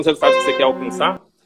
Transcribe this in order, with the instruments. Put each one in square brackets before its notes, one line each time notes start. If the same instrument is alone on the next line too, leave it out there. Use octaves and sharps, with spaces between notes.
[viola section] F#3 C4 C5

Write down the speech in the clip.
os resultados que você quer alcançar